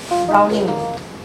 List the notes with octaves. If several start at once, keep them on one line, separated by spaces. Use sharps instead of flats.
F4
D#4
C#2
A#3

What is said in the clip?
Browning.